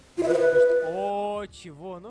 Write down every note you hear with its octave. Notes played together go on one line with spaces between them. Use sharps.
F4
E5
B4
C5
B4